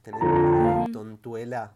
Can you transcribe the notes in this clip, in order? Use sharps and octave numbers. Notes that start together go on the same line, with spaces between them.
A5
F2 D3 F3 A#5
A#5
G5
A5
F5